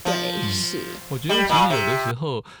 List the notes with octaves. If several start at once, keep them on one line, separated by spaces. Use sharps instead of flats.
F3
G3
A#2
C3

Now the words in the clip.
对、嗯、是，我觉得其实有的时候